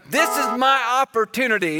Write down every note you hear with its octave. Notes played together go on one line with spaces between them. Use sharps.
B3 G#4 A4 E5
B4 G5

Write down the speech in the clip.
This is my opportunity.